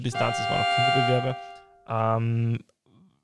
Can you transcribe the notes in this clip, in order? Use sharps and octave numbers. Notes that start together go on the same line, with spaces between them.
G4 F5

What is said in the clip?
Distanz, es waren auch Kinderbewerber. Ähm,